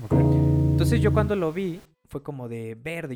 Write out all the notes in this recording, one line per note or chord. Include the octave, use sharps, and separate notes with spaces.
E2 C#3 E3 D#4